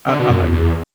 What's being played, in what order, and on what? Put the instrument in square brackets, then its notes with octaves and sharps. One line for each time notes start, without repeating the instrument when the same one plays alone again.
[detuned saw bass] D3
B2
F#2
E2
E2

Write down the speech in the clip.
I, I, like it.